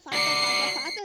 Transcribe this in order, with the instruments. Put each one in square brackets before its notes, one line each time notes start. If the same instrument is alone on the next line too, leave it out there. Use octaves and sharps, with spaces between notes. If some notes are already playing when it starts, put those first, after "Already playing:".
[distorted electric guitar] F#4 D5 [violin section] C7 C#7